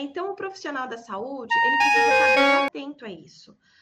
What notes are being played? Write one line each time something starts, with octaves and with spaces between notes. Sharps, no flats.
A#5
G#5
A#4
C5
C#4 C#5